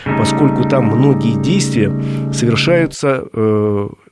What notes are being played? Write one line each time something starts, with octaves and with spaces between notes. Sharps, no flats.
C#3 G3 A3 D#4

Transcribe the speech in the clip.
поскольку там многие действия совершаются э,